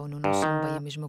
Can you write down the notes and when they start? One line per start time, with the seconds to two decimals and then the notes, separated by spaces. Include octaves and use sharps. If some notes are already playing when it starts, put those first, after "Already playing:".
0.24 G2
0.42 D#3